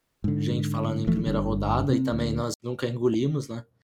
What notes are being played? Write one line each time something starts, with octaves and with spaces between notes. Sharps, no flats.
G#2 D3
D#1 E3 F3 A3
G1 G2 D3
C3 C4
D2